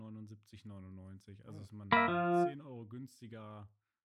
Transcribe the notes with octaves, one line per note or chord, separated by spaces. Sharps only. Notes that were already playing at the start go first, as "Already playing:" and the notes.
A#3 E5 B5
F3 F4